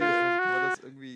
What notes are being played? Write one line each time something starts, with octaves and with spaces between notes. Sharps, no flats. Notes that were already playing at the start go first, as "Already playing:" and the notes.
Already playing: F4
F#4